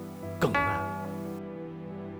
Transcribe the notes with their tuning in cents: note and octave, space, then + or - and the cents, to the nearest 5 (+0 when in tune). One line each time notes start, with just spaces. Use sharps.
C#4 +40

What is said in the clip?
更难。